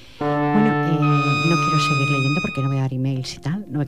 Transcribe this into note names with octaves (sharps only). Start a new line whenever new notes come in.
D3 A4
D#6